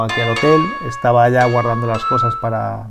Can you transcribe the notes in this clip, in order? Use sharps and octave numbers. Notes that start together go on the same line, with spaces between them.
F4
C#5
C#5
E6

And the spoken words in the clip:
aquí al hotel, estaba ya guardando las cosas para